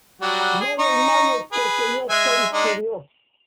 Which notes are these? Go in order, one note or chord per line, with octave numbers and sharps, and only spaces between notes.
F#3 G3 F#4
G#4
D#4 A#5 C#6
G#4 B4
G#3 E5 G#5
G#3 D4 D#4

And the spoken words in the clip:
no desmayes porque yo soy tu Dios,